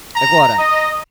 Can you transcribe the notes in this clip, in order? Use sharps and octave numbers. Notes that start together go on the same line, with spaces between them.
A#5
D#5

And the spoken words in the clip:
agora,